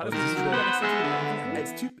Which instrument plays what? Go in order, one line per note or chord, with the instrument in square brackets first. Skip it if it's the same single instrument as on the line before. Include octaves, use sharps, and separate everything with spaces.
[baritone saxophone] D#3 [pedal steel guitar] A#4
[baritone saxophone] F#3
[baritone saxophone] B3 [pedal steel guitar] C5 F#5
[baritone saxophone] G#3 [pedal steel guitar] B3 E5
[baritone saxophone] D3
E3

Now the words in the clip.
hat Aber mit dem Spiel gar nichts zu tun. Einfach, mhm. Als Typ